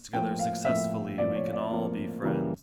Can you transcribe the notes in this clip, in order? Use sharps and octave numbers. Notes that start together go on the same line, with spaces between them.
A2 F3 A#3 G5
F5
A2 F3 A#3 E5
A2 F3 A#3 D5
C#5
D5
A2 F3 A#3
C#3 E3 G3 A#3